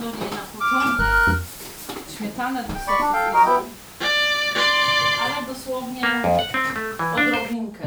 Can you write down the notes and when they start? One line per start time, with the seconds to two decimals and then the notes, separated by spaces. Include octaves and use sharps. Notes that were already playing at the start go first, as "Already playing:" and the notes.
0.61 D6 F6
0.99 G1 A#4 F#6
1.27 F2
2.75 G5
2.88 D5 B5 C#6
3.01 D4
3.13 A4 F5 G5
3.33 F#3 D#4 A#4
3.46 B3 E4 G5
4.00 D5
4.54 D5 C6
6.03 A#3
6.24 F2
6.39 F#5
6.54 C4
6.76 A3
6.99 E3
7.18 D4
7.34 C5